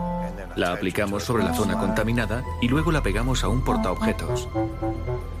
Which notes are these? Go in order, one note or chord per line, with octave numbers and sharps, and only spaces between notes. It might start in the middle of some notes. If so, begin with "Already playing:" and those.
Already playing: F3
A3
B3
A3
B3
A3
A3
B2
A2
A2
B2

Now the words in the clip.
La aplicamos sobre la zona contaminada y luego la pegamos a un portaobjetos.